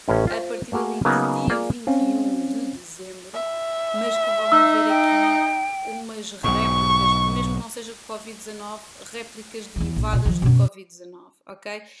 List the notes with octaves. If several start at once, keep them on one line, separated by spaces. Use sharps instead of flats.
A1 A2 C#4
F4 C5
A3 A#3 F#4 G#4
C#3 F#3 A#3 B3 D#4 A#4
A#3 F4 G#4 D5
C4 C#4 F5
E5
D#4 E6
G5
B1 G#2 C#6
E2 E3
A#1
A#2
D#3 F3
F#2 B2